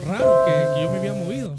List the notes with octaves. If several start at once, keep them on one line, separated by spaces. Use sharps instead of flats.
C5 E5
C#3